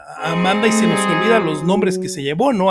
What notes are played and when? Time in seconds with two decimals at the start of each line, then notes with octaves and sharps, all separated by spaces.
0.17 C4 D#4 G#4
0.64 A3
0.89 G3
1.13 F#3
1.60 F#3